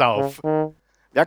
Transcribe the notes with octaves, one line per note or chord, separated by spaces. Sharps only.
C#3
D#3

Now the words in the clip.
auf. Wer